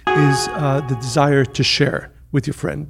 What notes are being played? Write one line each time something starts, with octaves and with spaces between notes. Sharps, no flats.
F#4 G#4 G#5